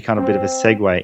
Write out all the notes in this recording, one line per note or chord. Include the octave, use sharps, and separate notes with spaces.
C4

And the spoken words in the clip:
kind of a bit of a segue